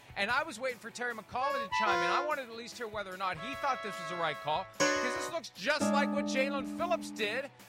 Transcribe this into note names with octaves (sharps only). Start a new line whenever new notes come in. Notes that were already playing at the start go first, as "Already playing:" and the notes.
C#5
A5 B5
F4 B4
C#5 E5
D4 F#4 B4 C#5 D#5 C6 F#6
G#3 D4 D5 E5 F5